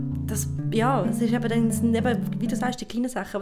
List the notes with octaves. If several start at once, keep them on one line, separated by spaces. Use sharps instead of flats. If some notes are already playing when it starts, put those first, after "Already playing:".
Already playing: C#3 B3 C#4
E2
C#3
D3
D3
D3 G#3 A#3
D3
D3 A3
G#3
G3 A3
F#2
D3 F#3 G#3
D3
D3 G3 A3